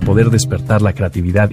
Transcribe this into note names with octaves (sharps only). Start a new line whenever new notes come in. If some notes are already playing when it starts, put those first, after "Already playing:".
C3 D#3